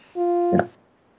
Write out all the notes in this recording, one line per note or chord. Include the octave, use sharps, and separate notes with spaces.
F4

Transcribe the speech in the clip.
Ya.